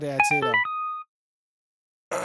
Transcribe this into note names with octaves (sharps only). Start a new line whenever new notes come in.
G#5
G5
A4
B5
D#6